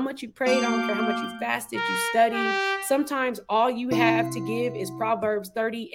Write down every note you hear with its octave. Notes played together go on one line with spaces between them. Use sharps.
A3 A#3 F#4 F5 D6 G6
A#4
G4
C3 E4 E5 F#5 C6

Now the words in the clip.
much you prayed, I don't care how much you fasted, you studied. Sometimes all you have to give is Proverbs 30